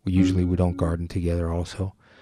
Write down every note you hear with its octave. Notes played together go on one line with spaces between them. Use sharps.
G2 F3 C#4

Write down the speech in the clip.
We usually we don't garden together also,